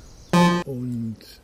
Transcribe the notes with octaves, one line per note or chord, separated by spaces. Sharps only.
F3